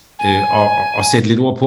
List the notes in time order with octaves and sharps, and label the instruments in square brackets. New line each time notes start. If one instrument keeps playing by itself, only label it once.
[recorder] G#5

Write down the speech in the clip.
at, at, at sætte lidt ord på.